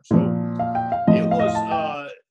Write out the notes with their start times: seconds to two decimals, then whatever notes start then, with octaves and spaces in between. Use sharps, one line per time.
0.11 A#2 F3
0.59 F5
0.75 G5
0.92 F5
1.07 A2 F3 D#5
1.31 F5
1.39 D#5
1.47 F5
1.55 A5
1.71 G5